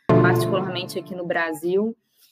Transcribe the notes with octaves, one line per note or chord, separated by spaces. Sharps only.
B2 D3 F3 A3 D4 F4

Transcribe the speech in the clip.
particularmente aqui no Brasil.